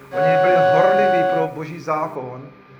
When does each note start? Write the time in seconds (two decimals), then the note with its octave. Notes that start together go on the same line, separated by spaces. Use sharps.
0.14 C#5 F#5